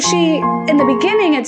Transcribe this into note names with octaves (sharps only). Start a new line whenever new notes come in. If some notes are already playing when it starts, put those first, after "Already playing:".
F3 G#5 C6
A#3 G#5 C6
G#4 A#5 C#6